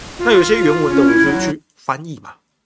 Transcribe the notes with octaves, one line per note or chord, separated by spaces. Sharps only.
F4
F4
C#4
E4
F#3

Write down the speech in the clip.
那有些原文的，我就去翻译嘛，